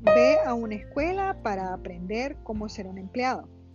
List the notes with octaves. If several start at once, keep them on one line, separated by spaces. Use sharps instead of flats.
D#5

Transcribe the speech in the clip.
Ve a una escuela para aprender cómo ser un empleado.